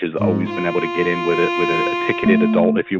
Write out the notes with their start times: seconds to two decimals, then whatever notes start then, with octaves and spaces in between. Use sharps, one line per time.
0.19 G#2
0.51 F4
2.26 A3